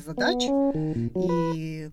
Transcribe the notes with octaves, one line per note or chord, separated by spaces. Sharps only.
B3
C#4
D#3
A#2
F#3
B4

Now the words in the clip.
задач, и